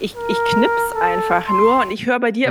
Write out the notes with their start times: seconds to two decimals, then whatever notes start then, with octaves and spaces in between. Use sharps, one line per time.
0.16 A#4
0.95 A4
1.48 C6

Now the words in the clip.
ich, ich knips einfach nur und ich höre bei dir ja.